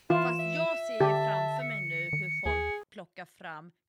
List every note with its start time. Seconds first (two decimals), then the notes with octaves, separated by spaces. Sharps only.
0.10 E3 E4 F4 E7
0.39 E5
1.00 D3 G4 A5
1.61 C#7
2.13 D#3
2.46 D#2 G#4